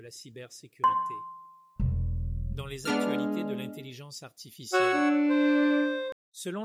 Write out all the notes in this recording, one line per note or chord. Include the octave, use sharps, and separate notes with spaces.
C6
E1 F#3
G#3 B3 D4 F6
F#4 C#5 F#5 E6
D4
C5